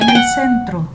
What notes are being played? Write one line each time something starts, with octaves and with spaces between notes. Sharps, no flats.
G#5
G5
F#5